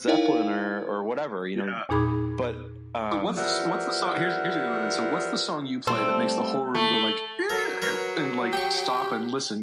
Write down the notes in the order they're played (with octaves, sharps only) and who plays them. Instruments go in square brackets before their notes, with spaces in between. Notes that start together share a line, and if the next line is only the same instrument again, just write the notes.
[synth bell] D#4 E4 A#4 C#5 F5 G5
[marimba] E2 A#2 D#4 G#4 B5 D6
[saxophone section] E2 F3 G3 A#4 E5 F#5
[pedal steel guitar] G3 A3 A4 [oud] C4
[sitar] A3
[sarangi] F#3 [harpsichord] A#4
[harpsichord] A#4 B4 C#5
[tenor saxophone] G4 [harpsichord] G5 C#6